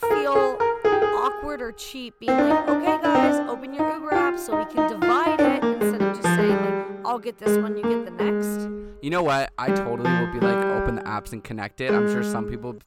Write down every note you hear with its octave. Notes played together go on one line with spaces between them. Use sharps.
A#4
G#4
G#4
A#4
G#4
G4
G#4
C4
D4
D#4
D4
D#4
D4
C4
D4
D#4
G4
F4
D#4
D#4
F4
D#4
D4
C4
A#3
G#3
G3
F3
G#3
G3
G#3
A#3
G#3
G3
F3
G3
G#3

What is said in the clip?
feel awkward or cheap being like, okay, guys, open your Uber app so we can divide it instead of just saying, like, I'll get this one, you get the next? You know what? I totally will be like open the apps and connect it. I'm sure some people